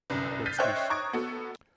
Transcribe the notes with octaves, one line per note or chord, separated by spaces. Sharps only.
G1 C2 F#2
F6 G6 A6 B6 C7 D#7
C5 C#5 D#5 E5 G5 F#6
A#5 C#6 D#6 G#6 D7
B3 F#4 A4